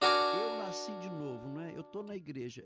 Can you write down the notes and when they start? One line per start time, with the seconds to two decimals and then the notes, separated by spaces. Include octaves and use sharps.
0.02 D4 F#4 A#4 G#5 C#6 D6